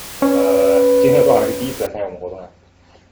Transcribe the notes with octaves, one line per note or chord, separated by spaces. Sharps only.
C#4 B4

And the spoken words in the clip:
呃，今天有多少人是第一次来参加我们活动呢？